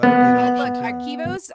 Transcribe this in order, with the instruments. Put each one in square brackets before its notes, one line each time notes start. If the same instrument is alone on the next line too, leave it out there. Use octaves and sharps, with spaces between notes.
[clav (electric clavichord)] B3